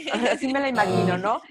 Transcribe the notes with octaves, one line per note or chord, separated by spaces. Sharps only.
F#2 A#2 C#3 F3 F#3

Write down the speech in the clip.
Así me la imagino, ¿no?